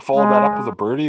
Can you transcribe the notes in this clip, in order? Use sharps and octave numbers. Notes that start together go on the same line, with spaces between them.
G#3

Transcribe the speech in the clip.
Followed that up with a birdie.